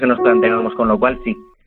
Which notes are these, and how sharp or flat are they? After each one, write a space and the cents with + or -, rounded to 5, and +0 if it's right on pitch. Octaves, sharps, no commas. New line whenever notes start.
F#4 -10